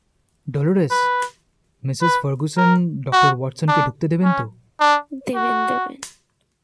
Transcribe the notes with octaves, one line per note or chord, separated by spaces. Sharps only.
B4
B4
A#4
F#4
D4
C#4
D4
F#4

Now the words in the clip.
ডলোরেস মিসেস ফার্গুসন ডক্টর ওয়াটসনকে ঢুকতে দেবেন তো? দেবেন দেবেন।